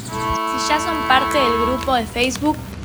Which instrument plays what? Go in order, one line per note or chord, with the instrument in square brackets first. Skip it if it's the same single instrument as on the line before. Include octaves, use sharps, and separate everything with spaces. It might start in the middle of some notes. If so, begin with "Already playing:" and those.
[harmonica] A3 E4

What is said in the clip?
Si ya son parte del grupo de Facebook,